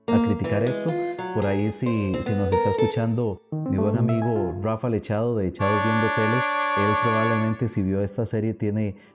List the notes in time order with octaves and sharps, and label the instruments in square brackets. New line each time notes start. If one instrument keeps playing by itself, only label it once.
[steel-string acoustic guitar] A#3
E3
G#3
F4
F#3
G#4
C5
C4
B3
A#4
A4
[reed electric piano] D#3
C4
A3
B2
E5
G#5
F4
[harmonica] D4 C#5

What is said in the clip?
criticar esto, por ahí si, si nos está escuchando mi buen amigo Rafa Lechado de Echados Viendo Tele, él probablemente si vio esta serie tiene